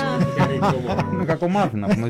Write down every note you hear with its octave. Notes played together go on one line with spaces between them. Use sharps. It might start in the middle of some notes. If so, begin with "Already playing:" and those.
Already playing: G2 D#3 A#3 C#4 C#5
G2 D#3 A#3 C#4
G2 D#3 A#3 C#4 B4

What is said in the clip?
Έχει κάνει κόμμα, Είναι κακομάθη να πούμε.